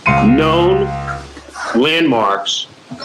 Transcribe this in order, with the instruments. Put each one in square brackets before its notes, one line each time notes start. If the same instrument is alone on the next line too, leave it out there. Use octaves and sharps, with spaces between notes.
[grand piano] C#2 F5 C6 C#7 D#7